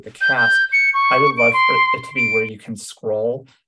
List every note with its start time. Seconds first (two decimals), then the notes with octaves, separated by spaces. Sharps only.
0.21 G6
0.37 G6
0.72 C#7
0.94 C#6
1.37 D7
1.53 C6
2.16 D7